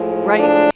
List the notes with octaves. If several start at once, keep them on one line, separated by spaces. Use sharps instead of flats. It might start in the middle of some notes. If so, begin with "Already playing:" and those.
Already playing: A2 F3 G#3
D4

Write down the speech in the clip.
right?